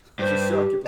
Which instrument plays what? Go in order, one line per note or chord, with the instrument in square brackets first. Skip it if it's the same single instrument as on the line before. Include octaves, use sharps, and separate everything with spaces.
[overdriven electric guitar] G2 [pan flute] C5
[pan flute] G4